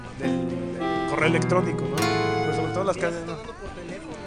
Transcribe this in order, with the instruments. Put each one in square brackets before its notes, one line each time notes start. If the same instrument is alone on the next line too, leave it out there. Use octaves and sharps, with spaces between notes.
[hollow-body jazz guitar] F3 C4
[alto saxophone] E4 [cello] G4
[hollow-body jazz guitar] D#2 E3 F#3 [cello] B2
[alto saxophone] G#4
[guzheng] A2 F4 [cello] F#5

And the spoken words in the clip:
del correo electrónico, ¿no? Pero sobre todo las Ya se cadenas están dando por teléfono.